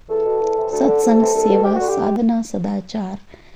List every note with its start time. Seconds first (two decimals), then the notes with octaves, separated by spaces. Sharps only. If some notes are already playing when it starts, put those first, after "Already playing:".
0.09 E2 A4
0.25 B2
0.40 E2
0.55 C3 E3
0.71 D2 A4
0.87 D3
1.02 C2
1.17 C3 E3
1.32 C2
1.49 B2
1.63 D2 G4
1.75 D3 F#4
1.87 G4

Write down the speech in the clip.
ਸਤਸੰਗ, ਸੇਵਾ, ਸਾਧਨਾ, ਸਦਾਚਾਰ